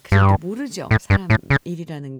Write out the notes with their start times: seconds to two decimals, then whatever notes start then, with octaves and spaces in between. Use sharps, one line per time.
0.12 G2
0.91 A2
1.10 G2
1.30 A2
1.50 C#3